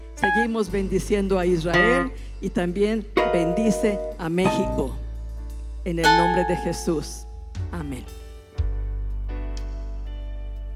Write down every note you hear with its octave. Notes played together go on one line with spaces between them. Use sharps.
G#5
F3
F#4 G#4 A#4 B4 D#5 F5
C2 D#5 A5
A4 F#5 G#5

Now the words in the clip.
Seguimos bendiciendo a Israel y también bendice a México. En el nombre de Jesús. Amén.